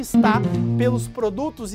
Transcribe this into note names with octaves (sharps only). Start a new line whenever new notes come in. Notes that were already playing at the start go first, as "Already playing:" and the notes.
A#3
G#3
B2
F3
A#2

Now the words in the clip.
está pelos produtos